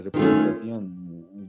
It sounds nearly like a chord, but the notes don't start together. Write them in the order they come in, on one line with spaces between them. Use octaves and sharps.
D#3 F4 A3 C#4